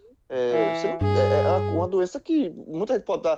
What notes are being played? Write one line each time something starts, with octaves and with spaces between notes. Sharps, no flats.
E3
G2 G#4